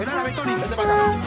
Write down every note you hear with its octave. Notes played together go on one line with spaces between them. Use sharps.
F4
F#4
G#4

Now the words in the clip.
El árabe, Tony, para acá.